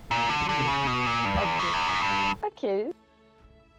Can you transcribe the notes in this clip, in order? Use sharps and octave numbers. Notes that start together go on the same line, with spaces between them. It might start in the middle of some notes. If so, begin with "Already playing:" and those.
A#2
D3
D3
C#3
B2
A#2
G2
E2
F#2
E2
F#2
G2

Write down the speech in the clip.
Outro jogo. Ok. Ok.